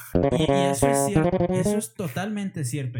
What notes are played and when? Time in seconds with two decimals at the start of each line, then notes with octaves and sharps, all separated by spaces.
0.15 F2
0.23 C#3
0.32 B2
0.39 D#3
0.48 C#3
0.82 C#3
1.16 D#3
1.24 F3
1.32 F#3
1.40 F3
1.49 F#3
1.65 G#3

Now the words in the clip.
Y, y, eso es cierto, eso es totalmente cierto.